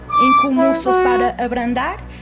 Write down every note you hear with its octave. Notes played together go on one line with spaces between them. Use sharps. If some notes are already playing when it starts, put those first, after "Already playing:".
D6
E4
F#4